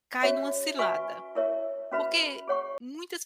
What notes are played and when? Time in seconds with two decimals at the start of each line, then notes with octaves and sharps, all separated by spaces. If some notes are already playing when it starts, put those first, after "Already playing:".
0.23 C#4 F#4 C#5 E5
0.79 F#4 B4 E5 G#5 C#6
1.35 E4 A#4 C#5 E5
1.92 C#4 F#4 B4 E5 B5
2.48 G#4 C#5 F#5 C#6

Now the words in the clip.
cai numa cilada. Porque muitas